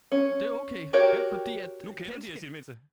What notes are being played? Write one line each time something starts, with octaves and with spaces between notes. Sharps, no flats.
C#4
F#4 G4 A#4 C#5 G5